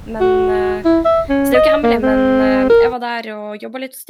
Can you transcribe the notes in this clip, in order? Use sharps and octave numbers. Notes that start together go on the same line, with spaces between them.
F#4
E4
E5
C#4
D#5
A#3
C4
A#4